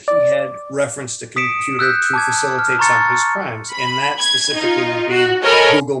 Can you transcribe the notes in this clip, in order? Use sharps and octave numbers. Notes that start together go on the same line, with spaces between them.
D5
D#6 B6 C#7 D7 E7
E6 F#6 G6 B6
A5 D6 G#6
F6
A#5 C6 C#6 A6 C#7
B5
G#6
D#4 F4
F#4
A4 A#4 C#5 D#5 G#5 B5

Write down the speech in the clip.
he had referenced a computer to facilitate some of his crimes, and that specifically would be Google